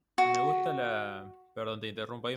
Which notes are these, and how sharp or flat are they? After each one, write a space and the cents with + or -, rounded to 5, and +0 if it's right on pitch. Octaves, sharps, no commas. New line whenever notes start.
F#4 +0